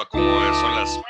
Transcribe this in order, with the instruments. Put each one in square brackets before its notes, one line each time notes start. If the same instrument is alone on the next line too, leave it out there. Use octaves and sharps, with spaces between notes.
[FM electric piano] C#2 F4 [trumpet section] A3 D#5 D6 [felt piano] D#4 B4 [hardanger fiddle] A5